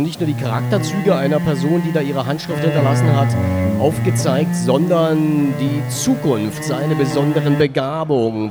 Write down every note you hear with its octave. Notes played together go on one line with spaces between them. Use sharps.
A#2
B2
D#3
F3
D3
B2
A#2
F#2
G#2
A#2
F3
D#3
F3
D3
B2
D3
D#3
D#3
D3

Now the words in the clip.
nicht nur die Charakterzüge einer Person, die da ihre Handschrift hinterlassen hat, aufgezeigt, sondern die Zukunft, seine besonderen Begabungen,